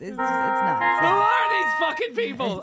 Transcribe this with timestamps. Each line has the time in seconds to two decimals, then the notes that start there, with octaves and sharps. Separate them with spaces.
0.18 C4 A#4
0.81 F4 G#5 A#5 C6
0.98 D#5 A#5